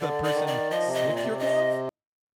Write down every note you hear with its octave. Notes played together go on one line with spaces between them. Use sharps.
D3 D5
D5
D#3
D5
F3 D#5
C3
D#5
A#2
D5
C3
D#5